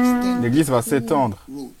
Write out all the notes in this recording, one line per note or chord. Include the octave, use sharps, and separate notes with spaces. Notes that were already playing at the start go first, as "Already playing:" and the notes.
Already playing: B3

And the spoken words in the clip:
L'église va s'étendre.